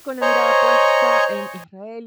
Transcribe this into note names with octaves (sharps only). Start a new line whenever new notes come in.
C5 C#5 D#5 G#5 A#5 C#6